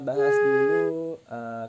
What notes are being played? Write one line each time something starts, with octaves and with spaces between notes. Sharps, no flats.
G#4